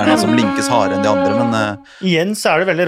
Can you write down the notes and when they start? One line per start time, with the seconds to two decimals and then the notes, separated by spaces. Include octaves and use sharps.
0.06 D#4
0.18 F4
0.28 D#4
0.42 C#4